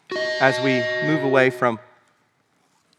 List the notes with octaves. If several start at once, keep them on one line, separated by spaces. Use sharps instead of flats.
F#4 D#5